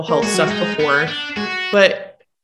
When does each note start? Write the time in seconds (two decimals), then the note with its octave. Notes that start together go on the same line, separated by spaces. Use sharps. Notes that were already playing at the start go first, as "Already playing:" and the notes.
0.08 A#3
0.22 G#3 F#4
0.34 F#3
0.47 G#3 D#4
0.80 B3
1.08 D4
1.37 G#3 F#4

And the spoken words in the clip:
health stuff before but